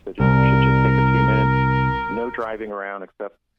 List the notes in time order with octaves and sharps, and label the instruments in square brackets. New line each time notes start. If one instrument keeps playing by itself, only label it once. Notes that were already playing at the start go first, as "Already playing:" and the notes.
[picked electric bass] C2 [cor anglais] A#4